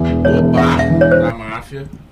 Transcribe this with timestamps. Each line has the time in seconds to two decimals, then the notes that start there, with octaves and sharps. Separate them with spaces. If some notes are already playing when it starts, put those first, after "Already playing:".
Already playing: E2
0.09 E1
0.25 E1 C#5
0.41 E2
0.57 E1 E5
0.73 E1
0.79 E5
0.90 E3
1.01 C#5
1.11 C5